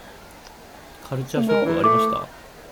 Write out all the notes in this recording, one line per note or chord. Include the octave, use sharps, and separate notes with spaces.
A#4
E3
A3 D6